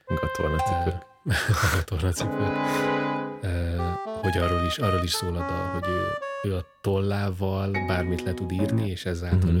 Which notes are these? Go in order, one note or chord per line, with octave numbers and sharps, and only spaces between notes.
C5
G5
D3 G#3 C4 G#4 B4
G4
A3
G#5
D#5
D#5
A4
C#4
D5
C#5
B2 G#5 A#6 C#7
A1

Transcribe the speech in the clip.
Gatornacipők. gatornacipők. Hogy arról is, arról is szól a dal, hogy ő, ő a tollával bármit le tud írni, és ezáltal uh-huh.